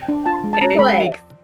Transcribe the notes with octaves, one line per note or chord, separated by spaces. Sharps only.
D4
F4 A5
G#3
A5
C#4 A#5
G#3 B5